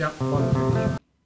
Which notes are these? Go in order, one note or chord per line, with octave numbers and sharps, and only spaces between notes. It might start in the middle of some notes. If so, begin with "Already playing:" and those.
C3
F3 A3
C3
F3 A3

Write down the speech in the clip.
Ja, war notwendig.